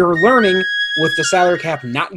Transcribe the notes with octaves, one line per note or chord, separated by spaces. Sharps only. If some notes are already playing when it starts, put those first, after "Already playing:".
A#6
F#6
G#6
F6
F#6
G#6
A#6